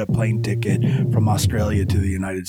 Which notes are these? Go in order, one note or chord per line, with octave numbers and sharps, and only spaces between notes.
A#2
A#2
C3
A#2
G#2
G2
E2
E2
F2
F2